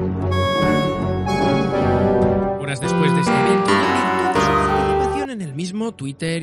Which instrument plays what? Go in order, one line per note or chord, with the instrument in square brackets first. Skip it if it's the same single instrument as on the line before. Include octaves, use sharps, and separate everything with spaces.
[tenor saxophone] C#5
[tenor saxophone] F#3 [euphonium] G3 [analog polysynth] G#5 C#6
[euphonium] B2 [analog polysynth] G3
[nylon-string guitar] F3 G4 [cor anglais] B4
[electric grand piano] A#1 A#3 [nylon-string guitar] G3 [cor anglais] G4
[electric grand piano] G2 [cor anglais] E4
[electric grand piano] F#2 [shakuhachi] F#4
[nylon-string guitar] D2 A#4 [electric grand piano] G2 [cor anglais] F4 [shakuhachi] D#6
[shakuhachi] G4 [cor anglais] A4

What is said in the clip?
Horas después de este evento y en virtud de su participación en el mismo, Twitter,